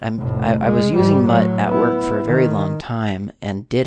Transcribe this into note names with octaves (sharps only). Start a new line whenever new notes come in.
F1 A2
G#3
G#2 G3
A2 F#3
B3 E4
D#3